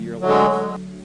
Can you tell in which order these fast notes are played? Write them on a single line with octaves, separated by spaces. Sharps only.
F#3 D3 G#3